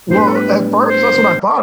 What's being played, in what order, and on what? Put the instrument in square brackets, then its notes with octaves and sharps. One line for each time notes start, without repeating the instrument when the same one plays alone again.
[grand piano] A2 G3 B3 D4 [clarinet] C5
[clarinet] B4
A4
B4
C5